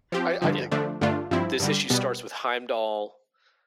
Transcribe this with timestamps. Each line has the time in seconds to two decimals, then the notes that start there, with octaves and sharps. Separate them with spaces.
0.12 F3 C4 G4
0.42 G2 D3 F3
0.71 D3 F3 A3 D4
1.01 G2 D3 A3 D4 F4
1.31 G2 F3 C4 E4
1.60 G2 D3 G3
1.90 B2 G3 B3